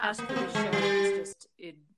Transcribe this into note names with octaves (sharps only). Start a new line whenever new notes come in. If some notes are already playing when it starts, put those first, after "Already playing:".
A#3
C4
A#3
G#3
G3